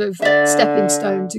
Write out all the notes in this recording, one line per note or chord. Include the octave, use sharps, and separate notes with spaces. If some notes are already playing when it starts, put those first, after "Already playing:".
D3 D5 E5